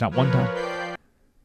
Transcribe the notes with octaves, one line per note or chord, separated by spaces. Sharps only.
F3 A#4 B4 C#5
F3 D5 G5 G6 B6 C7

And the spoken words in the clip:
not one time.